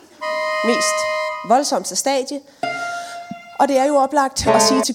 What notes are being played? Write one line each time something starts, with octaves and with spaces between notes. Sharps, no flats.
D#5 B5 C6
F5
G#3 A3 C#5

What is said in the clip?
mest voldsomste stadie. Og det er jo oplagt at sige til